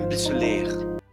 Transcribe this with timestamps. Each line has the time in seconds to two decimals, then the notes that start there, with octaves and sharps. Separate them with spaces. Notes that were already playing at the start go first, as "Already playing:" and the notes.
Already playing: G#1 G#2 F3 F4 C5
0.25 D#4
0.34 F4
0.43 D#4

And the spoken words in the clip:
Solar.